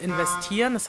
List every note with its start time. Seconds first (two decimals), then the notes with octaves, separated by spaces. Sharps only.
0.09 F3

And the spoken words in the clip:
investieren, das